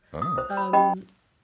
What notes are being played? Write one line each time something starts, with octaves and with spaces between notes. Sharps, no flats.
D#6
C5
B5
C#4 G4 C5 D#5 G5 B5